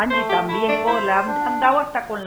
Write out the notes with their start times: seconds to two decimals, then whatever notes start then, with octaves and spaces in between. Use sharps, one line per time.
0.10 A3 C5
0.29 G4
0.49 A3 E4
0.69 D4
0.87 E4 C5
1.27 D4